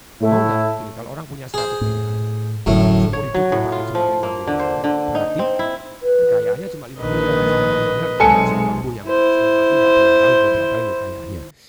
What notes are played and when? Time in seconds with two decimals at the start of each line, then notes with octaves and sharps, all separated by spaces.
0.20 A2 A3 E4
1.54 G#4 C5
1.81 A2
2.66 G1 F#2 A2 D3 A3
3.13 C#5
3.34 F#3
3.52 A2
3.72 F4
3.95 F3
4.23 A#3
4.47 D3
4.59 C5
4.84 D3
5.15 D#4
5.39 C4
5.59 E4
6.03 B4
6.99 A#1 A#2 D#3 B4 D#5
8.20 B1 C3 G#3 A4 G#5 C#7
9.06 E4 C5